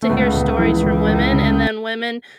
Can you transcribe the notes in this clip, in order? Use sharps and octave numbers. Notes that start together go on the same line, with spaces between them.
A3
C#2 B3
C#2
E3
C#2
C#2
C#3